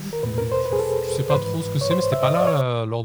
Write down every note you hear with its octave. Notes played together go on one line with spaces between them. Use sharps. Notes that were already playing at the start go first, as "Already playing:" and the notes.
Already playing: D#3
A#4
E2 B2 B4
A#4
C5
B4
G#4
A4
C5
G#2 E3 B4
C#5
C5
E5
D#5
D5
C#5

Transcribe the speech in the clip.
Mhm. Tu, tu, tu sais pas trop ce que c'est, mais c'était pas là, là, lors